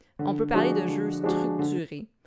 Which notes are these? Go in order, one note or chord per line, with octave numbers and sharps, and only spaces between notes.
D3
F3 G#3 D4 F#4
D3
F3 G#3 D4 F#4
D3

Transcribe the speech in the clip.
on peut parler de jeux structurés,